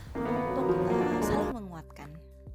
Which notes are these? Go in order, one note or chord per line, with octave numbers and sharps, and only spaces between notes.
F2 D#3 A#3
B3
B3
F#3
F2 D#3 F#3
F3
F#3
A#3
F#2 D#3 D4
A#3
G#3
G#3